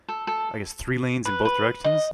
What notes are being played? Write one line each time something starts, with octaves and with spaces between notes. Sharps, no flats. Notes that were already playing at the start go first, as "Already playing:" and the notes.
A4
A4
B4
B4
D#5